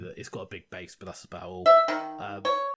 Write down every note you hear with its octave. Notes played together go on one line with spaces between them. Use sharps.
E5
D#3
C#5